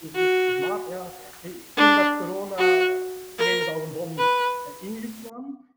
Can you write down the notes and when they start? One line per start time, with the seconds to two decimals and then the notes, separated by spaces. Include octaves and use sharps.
0.15 F#4
1.77 D4
2.58 F#4
3.39 A#4
4.18 B4